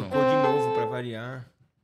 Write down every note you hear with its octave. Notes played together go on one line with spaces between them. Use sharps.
C4
A4